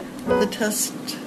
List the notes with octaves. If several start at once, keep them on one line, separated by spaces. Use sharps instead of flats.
F#3 B3 G#4 B4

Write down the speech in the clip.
the test